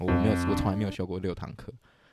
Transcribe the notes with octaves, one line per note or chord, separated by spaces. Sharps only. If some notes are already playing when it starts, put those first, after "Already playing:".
F2
D4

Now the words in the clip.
我没有，我从来没有修过六堂课。